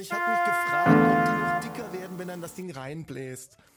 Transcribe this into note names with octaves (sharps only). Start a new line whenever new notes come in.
F4 F5
E2 D3 A3